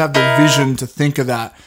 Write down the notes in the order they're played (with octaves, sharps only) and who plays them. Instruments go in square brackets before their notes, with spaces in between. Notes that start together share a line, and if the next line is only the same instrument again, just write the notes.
[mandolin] D#4 E4 A#4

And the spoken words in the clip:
have the vision to think of that.